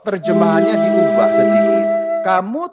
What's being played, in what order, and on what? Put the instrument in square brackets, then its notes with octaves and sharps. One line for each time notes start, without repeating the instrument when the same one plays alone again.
[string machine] G#3 E4 G4 [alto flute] E5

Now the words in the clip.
terjemahannya diubah sedikit, kamu